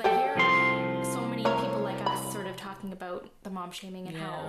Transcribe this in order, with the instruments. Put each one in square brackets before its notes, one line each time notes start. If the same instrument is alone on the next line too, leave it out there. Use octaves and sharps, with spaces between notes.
[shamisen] G4 A4 G5
[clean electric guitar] C2 F3 C6
[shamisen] A3 A#4 C#5
B5